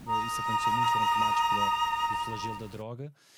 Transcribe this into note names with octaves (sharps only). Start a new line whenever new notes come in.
A#5 D#6